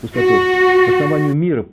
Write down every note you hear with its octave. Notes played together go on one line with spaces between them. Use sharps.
F#4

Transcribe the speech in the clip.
пустотой. В основанию мира